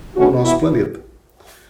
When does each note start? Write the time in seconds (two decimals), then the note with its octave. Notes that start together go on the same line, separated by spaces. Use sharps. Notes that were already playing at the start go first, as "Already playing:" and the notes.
0.16 B2 A3 C#4 F#4
0.44 E3 B3 E4